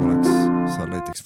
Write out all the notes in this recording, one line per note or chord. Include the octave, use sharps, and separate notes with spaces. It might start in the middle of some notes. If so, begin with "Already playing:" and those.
Already playing: F2 D3
F4